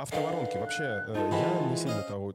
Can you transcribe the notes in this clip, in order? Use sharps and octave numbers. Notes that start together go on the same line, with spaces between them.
D3 D#3 B4 F5
F#6
D#4 F4 A4 A5
G#2 B2 D#3 E3 E4
C#4 C5 D#5 F5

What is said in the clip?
Автоворонки. Вообще, э, я не сильно того...